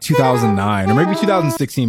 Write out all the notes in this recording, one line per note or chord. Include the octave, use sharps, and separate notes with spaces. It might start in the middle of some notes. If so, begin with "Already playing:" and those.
B4
A#4
G#4
G4
G4
G#4
D#4
E4